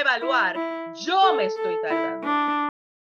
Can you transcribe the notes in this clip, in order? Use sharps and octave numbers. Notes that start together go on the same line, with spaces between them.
E4
E4
A4
A4
E4
D4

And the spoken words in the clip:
evaluar, yo me estoy tardando.